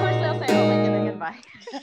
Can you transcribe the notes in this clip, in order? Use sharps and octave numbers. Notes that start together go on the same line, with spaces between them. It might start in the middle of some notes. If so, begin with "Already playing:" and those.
Already playing: A#2 G#3 D#4 F#4 A#4
A#2 G#3 D#4 F#4 A#4